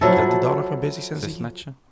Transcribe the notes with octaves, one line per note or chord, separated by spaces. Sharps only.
F3 F#3 E4 A4